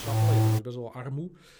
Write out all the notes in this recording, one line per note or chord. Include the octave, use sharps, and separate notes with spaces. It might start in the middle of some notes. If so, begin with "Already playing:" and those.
A2